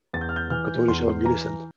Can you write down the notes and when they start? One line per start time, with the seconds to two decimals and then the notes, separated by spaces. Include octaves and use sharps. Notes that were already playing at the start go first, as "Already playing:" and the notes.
0.13 E2 A6
0.21 G6
0.29 F6
0.36 G6
0.50 E3 F6
0.88 E2 C6
1.25 E3 A#5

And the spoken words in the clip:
katholisch evangelisch sind.